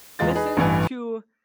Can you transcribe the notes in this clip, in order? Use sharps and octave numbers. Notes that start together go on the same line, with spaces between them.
E2 E3 G#3 F4 A6
D#4 G#4 B4
A1 G2 E3 G#5